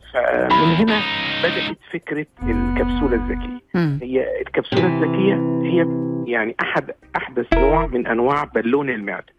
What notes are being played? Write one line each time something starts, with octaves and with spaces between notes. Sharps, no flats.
E2 B5
C#2 D#4
F1 C#2 B3
C3 E3
F1 E4 A#4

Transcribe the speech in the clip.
فمن هنا بدأت فكرة الكبسولة الذكية. هي الكبسولة الذكية هي يعني احد أحدث نوع من أنواع بالون المعدة.